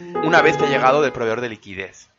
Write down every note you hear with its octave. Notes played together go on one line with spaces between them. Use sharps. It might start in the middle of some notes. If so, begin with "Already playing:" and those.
Already playing: F3
B3 G#4
D3 G#4
B3 G#4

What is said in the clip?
una vez te ha llegado del proveedor de liquidez.